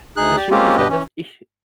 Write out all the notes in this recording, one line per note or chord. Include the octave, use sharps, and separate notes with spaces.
D2 D#4 G#4 F#6
G4 D5
G#3 A#3 C4 C#4 F4 G4
G2 B2 G4 B4 D#5
E3 C#4